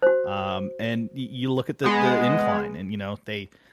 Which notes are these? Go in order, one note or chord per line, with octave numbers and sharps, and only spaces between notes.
F#4 C5
G#3 B3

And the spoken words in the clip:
Um, and you look at the the incline, and you know they